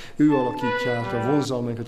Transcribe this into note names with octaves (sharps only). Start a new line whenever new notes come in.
A5
B4
G3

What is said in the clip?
ő alakítja át a vonzalmainkat,